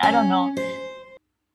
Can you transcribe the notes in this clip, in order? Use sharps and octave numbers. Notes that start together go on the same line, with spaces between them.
C#4
C5